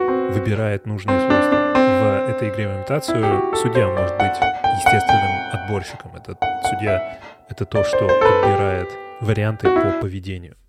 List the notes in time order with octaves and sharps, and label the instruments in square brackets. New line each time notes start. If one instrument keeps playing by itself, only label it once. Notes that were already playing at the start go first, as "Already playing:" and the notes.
Already playing: [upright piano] F#4 B4
C4
C4
D4
D4
C4
E4
G4
F#4
A4
C5
D5
F#5
F#5
G5
F#5
G5
F#5
F#5
E5
D5
C5
C5
A4
B4
G4
F#4
E4